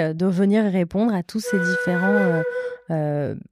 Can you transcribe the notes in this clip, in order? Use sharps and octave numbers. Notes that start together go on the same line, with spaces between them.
B4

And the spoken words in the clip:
euh, de venir répondre à tous ces différents, euh,